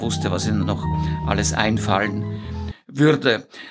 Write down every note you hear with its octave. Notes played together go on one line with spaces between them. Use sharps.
F#2 D#3 F#3 A3 G#5
G5
G#5
F#2 D#3 F#3 A3 G5
B5
D#2 D#3 F#3 A#5
D#2 D#3 F#3
G#2 E3 G#3
G#2 E3 G#3 C6
B5
E2 B2 G#3 A5
A5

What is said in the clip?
wusste, was ihnen noch alles einfallen würde.